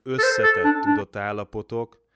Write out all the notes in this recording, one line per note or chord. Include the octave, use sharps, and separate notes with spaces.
A4
C5
A4
D4
D4